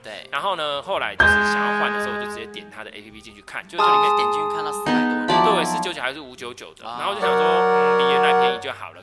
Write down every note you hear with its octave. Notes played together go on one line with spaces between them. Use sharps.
G#3 G6
G#3 A5 D#6 F6
B3 D#4 F#5 B5
F3 F#3 D#4 E4 D5 B5
F#3 A#4 C#5 D5 F#5